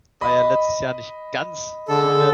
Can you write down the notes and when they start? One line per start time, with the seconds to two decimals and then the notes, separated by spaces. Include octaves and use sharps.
0.21 D#5 B5
1.88 D3 G#4 A4